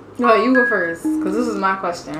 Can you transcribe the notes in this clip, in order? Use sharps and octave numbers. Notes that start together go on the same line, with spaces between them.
C#6
G#6
D#4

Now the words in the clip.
No, you go first, cause this is my question.